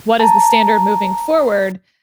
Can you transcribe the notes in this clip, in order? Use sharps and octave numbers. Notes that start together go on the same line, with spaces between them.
A5 A#5